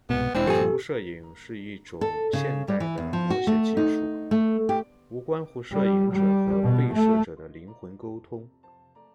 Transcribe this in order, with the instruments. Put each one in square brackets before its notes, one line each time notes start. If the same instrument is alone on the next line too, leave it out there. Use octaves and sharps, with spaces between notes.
[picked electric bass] C2 G#2 B2 [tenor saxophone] B3
[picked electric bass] E1 [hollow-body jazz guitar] G#3 D4 E4 [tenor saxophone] C4 [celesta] C5
[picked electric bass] G2 A#2 F3 [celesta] G4 [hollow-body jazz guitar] A4 G#5
[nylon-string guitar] A4
C#3
G3
E3
E2
F3
F#4
A3
D#4
A3
G4
[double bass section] G3
G3
B2
A3